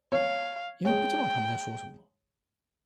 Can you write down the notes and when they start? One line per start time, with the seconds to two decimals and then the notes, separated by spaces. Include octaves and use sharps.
0.12 C#5 F5
0.85 G#3 C#5 G5